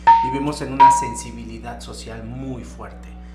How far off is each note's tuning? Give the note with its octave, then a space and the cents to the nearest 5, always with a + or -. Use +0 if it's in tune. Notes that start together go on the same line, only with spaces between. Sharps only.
A#5 -30
A#5 +40